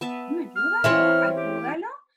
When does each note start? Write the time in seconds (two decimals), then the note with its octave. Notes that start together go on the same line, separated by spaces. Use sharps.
0.01 B3 E5 A5
0.55 F6
0.84 E3 C4 C#4 E4 F5 C#6
1.35 G4